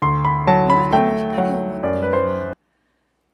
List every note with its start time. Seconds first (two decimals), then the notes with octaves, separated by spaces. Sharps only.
0.02 D2 C6
0.25 B5
0.47 F#3 A5
0.70 B5
0.92 A3 G5
1.38 F#3 F#5
1.83 F#2 D5
2.02 B4
2.13 C5